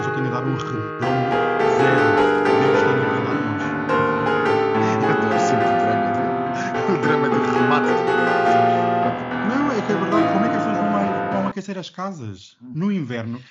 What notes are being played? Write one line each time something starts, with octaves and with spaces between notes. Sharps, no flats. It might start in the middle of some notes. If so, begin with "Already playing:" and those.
Already playing: D#3 F#4 G#4
D#3
D#3
D#3
E1 F4 G4
E1 G#4 A#4
D2 G4 A4
F#4 G#4
D3
G4 A4
G2 G#4 A#4
A1 G4 A4
A#4
G2 A4 B4
A1
D3
D#2
D#2 A#4 C5
D3
G#4 A#4
A1 G4 A4
A2
A1 F#4 G#4
F3 F4 G4
E2 F4 G4
E2
C3
C3
B1 G4 A4
B2 G4 A4
B2 G#4
G4
B1 F#4 G#4
A#4
F3 G4 A4
F#4 G#4
F3
F4 G4
A#2 F4 G4
F3
E1
E2
E1
E3
E4
A1 D#4 F4
D3
F3
G2
C3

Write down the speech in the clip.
Eu só tenho a dar um redondo zero. Que Deus tenha piedade de nós. Meu Deus. Eu adoro sempre o drama dele. O drama do remate do Daniel é sempre espetacular. Não, é que é verdade. Como é que as pessoas vão, vão aquecer as casas no inverno?